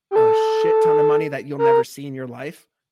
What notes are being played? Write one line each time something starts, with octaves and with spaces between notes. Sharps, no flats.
G4
A4
A#4